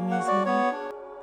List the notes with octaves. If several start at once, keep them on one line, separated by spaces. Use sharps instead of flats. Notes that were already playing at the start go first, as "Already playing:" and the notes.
Already playing: A#3
F#5
F#4
D5
B3 C#5
D4